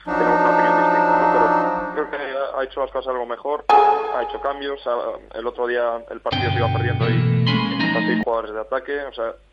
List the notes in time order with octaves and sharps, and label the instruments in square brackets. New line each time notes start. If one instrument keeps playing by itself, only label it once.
[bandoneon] F3 F#3 D4 D#4
[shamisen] G#4 A4 G#5
[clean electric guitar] B1 G2 D3 B3 G5
B2 E3 A3 A#3 A4
G#3 A#3 C#4 G#5 B5 C6
F3 A3 D#4 G#5 A#5